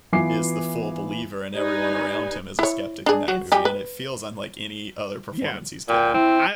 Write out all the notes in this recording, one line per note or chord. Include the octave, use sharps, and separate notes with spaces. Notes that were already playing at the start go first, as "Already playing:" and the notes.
E3 B3 F4 G#5 D6 C7
D#4 G4 B4 D5 G#5
E4 C#5
D4 G#4
F#4
G3 G4 G#5
B4
A#2 G5
C4 E4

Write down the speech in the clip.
is the full believer and everyone around him is a skeptic in that It's- movie and it feels unlike any other performance he's given I,